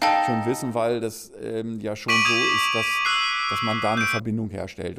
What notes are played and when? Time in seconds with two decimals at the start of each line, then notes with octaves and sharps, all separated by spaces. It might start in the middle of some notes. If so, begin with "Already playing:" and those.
0.02 D#4 A4 F5 G5
2.08 C#6 D6 B6 D7 D#7 F#7
2.25 D#6 G#6
3.05 E6 F#6 C7
3.97 G6 D7